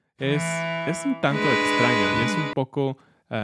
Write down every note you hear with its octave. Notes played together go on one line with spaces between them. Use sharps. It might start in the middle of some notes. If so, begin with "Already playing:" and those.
E3
G#3 D4 B4